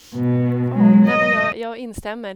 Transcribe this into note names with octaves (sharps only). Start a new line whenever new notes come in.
B2
F#3 G#3
D#5